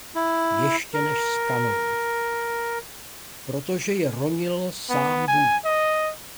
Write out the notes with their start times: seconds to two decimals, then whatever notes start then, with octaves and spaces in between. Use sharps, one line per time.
0.15 E4
0.94 A#4
4.90 B3
5.28 G#5
5.65 D#5